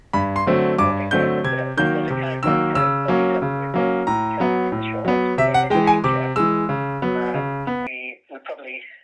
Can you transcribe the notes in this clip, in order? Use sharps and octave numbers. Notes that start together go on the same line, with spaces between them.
G2 B5
C6
D3 F#3 A3 C4
G2 D6
D3 F#3 A3 C4 G6
C3 G#6
D#3 F#3 A#3 G6
C3
D#3 F#3 A#3 E6
C#3 E6
F#3 A#3 C#4
C#3
F#3 A#3 C#4
A2 A#5
F#3 B3
A2
F#3 B3
C3 E5
F#5
E3 G#3 G5
G#5
C3 D6
E3 G#3 E6
C#3
F#3 B3
C#3
B3